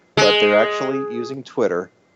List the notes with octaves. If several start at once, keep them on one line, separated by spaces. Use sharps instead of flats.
G#3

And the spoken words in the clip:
but they're actually using Twitter